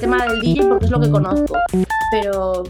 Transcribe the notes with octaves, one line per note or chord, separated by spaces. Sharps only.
F#4
F6
E3
G4
F2
D3
D4
F5
F#3
A5